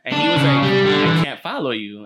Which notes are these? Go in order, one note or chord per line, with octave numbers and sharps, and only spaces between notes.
D4
C#3
G3
D3
E3